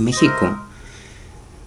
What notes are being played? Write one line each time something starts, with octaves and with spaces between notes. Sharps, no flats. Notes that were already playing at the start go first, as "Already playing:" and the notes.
A#4 C5 D#5 E5